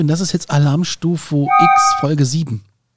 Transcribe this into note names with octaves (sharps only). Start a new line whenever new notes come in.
F#5 G5 D#6